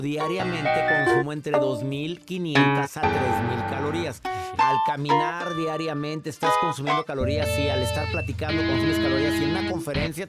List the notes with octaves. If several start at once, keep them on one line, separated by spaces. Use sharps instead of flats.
A#4 C#6
B1
D#5 F#5 G5
A6
F4 F#4 A#4
D4 D#5
C#3
G1 E2 G#4 G5 A5 D7
F#4
A5 C6 D6
F4 A#4 B5
D5
G#4 B4 D#5
E5 F#5 C6 D6
F2 A2 A#3 D5
A4
G#3 E4
G1 F#2 A#2 D3 D5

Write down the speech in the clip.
diariamente consumo entre 2.500 a 3.000 calorías. Al caminar diariamente estás consumiendo calorías, sí, al estar platicando consumes calorías, y en una conferencia,